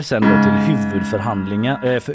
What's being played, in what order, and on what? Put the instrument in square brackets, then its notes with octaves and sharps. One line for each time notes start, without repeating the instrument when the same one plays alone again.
[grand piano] G#2 C#3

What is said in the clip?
sen då till huvudförhandlingen. eh, för,